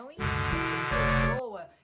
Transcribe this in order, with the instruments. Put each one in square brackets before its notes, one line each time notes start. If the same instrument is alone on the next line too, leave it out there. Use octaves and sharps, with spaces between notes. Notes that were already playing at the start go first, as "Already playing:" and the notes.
[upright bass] C#2 F#2 [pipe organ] B2 D3
[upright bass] E3
[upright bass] F1 [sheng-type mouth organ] C#5 D5